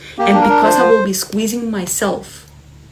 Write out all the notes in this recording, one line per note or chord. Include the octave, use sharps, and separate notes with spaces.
A#3 G4
D4
A#4
D4
F3 C5
F3